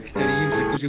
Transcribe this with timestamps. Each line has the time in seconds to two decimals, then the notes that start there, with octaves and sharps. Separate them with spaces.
0.15 G2 G3 G#4
0.52 A2 A3